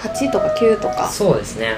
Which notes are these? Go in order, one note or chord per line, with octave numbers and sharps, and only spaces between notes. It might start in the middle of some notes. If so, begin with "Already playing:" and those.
E5
F#5
E5
D#5
F#5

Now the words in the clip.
とか9とか、そうですね。